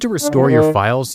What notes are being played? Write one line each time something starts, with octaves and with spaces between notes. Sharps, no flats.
D4
D3
F3
B3
D#3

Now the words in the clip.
to restore your files,